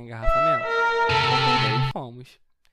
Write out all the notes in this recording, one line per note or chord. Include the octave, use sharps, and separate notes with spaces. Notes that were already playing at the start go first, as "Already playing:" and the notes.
E5
A#4
C3 A4